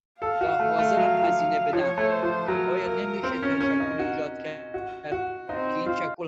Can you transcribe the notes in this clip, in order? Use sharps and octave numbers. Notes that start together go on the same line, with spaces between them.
A4 F5
F#4
A3
A3
F#3
F3
F3 C#5
A3
C5
F3
F#3 A#4
A#3
C4
C#4
C#4
D#4
F#4
F#4
F#4
C4 D#4
F4